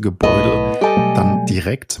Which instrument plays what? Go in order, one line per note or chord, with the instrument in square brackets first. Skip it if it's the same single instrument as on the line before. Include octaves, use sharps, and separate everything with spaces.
[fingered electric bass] B1 [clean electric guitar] A2 [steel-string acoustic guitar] B3 D#5
[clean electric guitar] G3 G#5 [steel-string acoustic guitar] G4 A4 D#5
[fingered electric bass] B2 F#3 A3